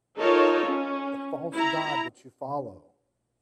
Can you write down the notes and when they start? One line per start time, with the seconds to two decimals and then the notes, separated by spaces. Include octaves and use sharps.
0.17 D#4 F4 A4 A#4 C#5
0.65 C#4
1.54 E4 A#5